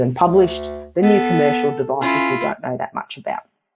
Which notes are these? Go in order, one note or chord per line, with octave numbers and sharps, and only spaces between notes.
D2
B3 A4
C#4 E4 F4